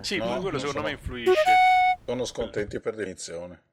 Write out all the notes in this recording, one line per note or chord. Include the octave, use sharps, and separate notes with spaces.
F#4
D#5
F#5